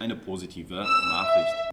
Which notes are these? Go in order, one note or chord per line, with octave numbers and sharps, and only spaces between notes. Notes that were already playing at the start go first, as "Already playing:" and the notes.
E6
E5